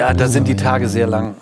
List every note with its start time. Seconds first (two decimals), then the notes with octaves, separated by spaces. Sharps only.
0.09 F2
0.21 C3
0.31 A#2
0.40 G2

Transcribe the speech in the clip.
Ja, da sind die Tage sehr lang.